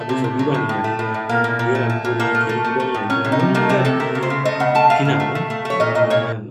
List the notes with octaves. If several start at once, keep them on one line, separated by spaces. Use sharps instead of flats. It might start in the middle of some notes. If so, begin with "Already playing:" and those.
Already playing: A3
C3
C3
F#3
A2
A2
A3
A2
A2
A#2 A#3
A#2
A#2
A3
A3
A#2
A3 A#3
A3
A3
A3
A3
A2
F#3 C#4
C3
D#4
C3
A3 A#3
C3 C4
C3 A4
A3 A#4
C#3
C5
C#3
A3 D#5
C#3 F#5
A3 A5
A3 F5
A#2
A3
A3
A3
A3 C#5
A#2 D#5
A#2 D#5
A#2 C#5